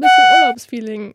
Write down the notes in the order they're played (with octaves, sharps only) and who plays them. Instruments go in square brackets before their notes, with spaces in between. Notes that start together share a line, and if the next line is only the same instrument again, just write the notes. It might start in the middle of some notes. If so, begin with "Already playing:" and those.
[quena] F#5